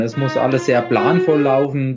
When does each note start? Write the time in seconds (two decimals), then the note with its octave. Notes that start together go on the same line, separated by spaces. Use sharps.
0.14 D#4
0.48 F4
0.94 F#4
1.28 G#4